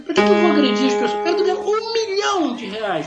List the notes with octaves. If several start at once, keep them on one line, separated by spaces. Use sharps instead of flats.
G#3 G#4